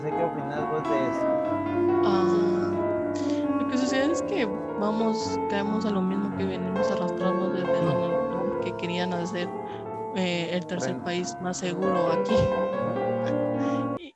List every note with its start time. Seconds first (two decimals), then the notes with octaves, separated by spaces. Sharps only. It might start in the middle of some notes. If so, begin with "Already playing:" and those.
Already playing: C#2 D#3 G#4 A4
0.11 C#2 G#4
0.34 C#2
0.55 C#2 F#4
0.78 C3
0.85 E4
1.00 C3
1.15 D#4
1.22 C#2
1.44 G2 E4
1.66 G2 F4
1.88 E3 F#4
2.10 E3 F4
2.33 G#3
2.56 G2
2.73 E4
2.76 G#3 D#4
2.99 G2
3.16 C#4
3.22 A3 D4
3.44 C3 C#4
3.65 E3 D4
3.80 F#4
3.88 E2 G4
4.05 C#5
4.10 E3 C5
4.32 A3
4.39 B4
4.54 E3
4.68 A#4
4.76 E3
4.98 A3 A4
5.20 F#2
5.28 A4
5.42 C#3
5.65 F#3
5.87 F#3
6.09 C#3
6.32 F#2
6.53 A3
6.76 A3 C5
6.98 F3
7.20 F3 C#5
7.42 C#3
7.65 A3 C5
7.86 A3 C5
8.09 D#2 C5
8.30 F3 B4
8.47 B4
8.52 A2 A#4
8.74 A2
8.83 A4
8.96 A3
9.12 G#4
9.20 F#3
9.41 A3 G4
9.55 G#4
9.63 A2
9.69 G4
9.85 A2 A4
10.07 A2
10.29 D#3
10.52 D#3
10.73 C#2
10.97 C#2
11.18 C#2
11.40 C3
11.63 D#3
11.82 C#2 C#5
11.94 C5
12.06 G3 B4
12.29 G3 C5
12.52 G3 C5
12.73 A#2 C#5
12.96 A#2 G4
13.17 A#2
13.26 D4
13.40 A#2
13.54 C#4
13.62 A#2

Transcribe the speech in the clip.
sé qué opinas vos de eso. Ah, lo que sucede es que vamos, caemos a lo mismo que venimos arrastrando desde Donald Trump, que querían hacer eh, el tercer Ren- país más seguro aquí. Ujú. Y,